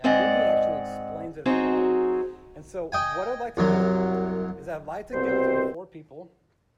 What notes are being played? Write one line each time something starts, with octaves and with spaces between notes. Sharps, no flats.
G#2 C4 D5 D#5 F#5
F#3 C4 D#4 F#4 G#4
D#5 G5 G#5
C2 F#2 F#3
C2 B2 C4 C5